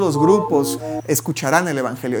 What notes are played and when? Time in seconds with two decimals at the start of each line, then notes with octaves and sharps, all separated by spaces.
0.11 A4 D#5 A5 C6
0.44 C#4 F4 A#4
0.79 D#4 A#4 D#5 F#5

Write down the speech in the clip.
los grupos, escucharán el Evangelio.